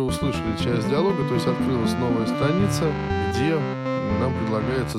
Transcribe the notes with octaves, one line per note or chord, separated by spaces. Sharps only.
E2 D4
F2
E2 E3
E2
F2 C3
E3
G3 A3
G3
F3 B3
D3
D3 E3
F3
F2 B3
F3 A3
C4 D4
A3
B3
D3
C3
D2 A2
G3
F2 G4
G3
C3
C4
F2 A3
C3
D2